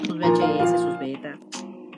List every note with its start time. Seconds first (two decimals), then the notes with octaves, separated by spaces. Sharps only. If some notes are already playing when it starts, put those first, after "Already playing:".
0.22 A#2 F3 A#3 A#5
0.41 F5
0.59 A#2 F3 A#3 F5